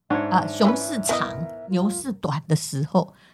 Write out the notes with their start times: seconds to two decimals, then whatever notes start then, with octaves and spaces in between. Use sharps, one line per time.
0.10 G#2 D4 C#5 E5
0.64 E3 C#4 B4
1.09 B3 E4 A#4 D#5
1.70 F4